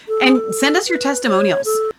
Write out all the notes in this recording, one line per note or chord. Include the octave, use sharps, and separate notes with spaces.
A4
G#4
A4
B4
C#5
A4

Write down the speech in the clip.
and send us your testimonials.